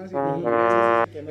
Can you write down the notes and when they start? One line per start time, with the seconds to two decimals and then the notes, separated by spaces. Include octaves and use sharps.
0.14 C#3
0.44 A#2